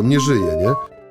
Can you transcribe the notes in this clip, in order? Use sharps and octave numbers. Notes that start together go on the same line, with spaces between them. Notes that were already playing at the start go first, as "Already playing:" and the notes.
C4
C6
G4
D#5
C#6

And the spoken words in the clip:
On nie żyje, nie?